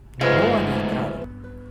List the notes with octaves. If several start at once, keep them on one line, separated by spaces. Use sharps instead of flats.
D2 G#2 G#3 F4 B4 C5 E5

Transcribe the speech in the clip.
no adiestrada.